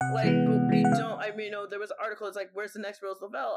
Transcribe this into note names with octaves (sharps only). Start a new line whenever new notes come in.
C3 F#5
E3 G#3 B3
C3
E3 G#3 B3
F#5
C#3 F5